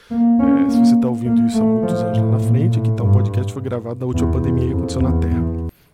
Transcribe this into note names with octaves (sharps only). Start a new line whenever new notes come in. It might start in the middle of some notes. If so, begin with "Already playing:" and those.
A#3
C#4
A#3
A#3
A3
F3
A2
A#2
A2
G2
E2
E2
F2
E2
E2